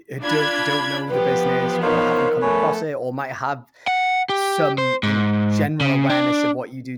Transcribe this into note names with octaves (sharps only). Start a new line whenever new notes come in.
D4 F4 B5 G#6
F3 B3 G4 B4
D#4 A#4 C5 C#5 F5
A3 C#4 B4 C#5
F#5
G4
C5
G#2
C#3
D4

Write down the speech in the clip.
don't don't know the business or haven't come across it, or might have some you know general awareness of what you do.